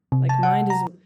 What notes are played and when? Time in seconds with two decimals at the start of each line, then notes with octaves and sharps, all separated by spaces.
0.12 C3
0.29 A5
0.43 F#5
0.70 A#5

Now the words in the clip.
Like mind is